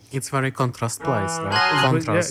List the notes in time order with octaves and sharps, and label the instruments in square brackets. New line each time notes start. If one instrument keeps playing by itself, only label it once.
[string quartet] E3
[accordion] F#3 G#5 C6 [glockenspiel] A5 A#6 [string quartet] D#6 F6 F#6